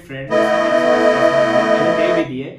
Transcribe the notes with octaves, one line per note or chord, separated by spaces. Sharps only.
A3 B3 E4 D#5